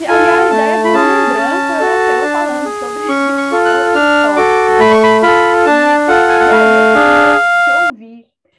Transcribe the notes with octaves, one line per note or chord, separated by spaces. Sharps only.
F4 A4 G#5
A3 A5
B5
C#4 G#4 A5
C#4
F#4 A4
D4
G#4
C#4 C#6
C#6
F4 A4
F#6
D4 F6
F#4 A4 D6
A3 B5
C#6
B5
F4 A4 B5
D4 A5
F4 A4 F#5
G#5
F#5
A3 F5
D4 G#4